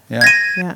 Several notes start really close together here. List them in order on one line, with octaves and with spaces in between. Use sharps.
G#6 A#6 D#7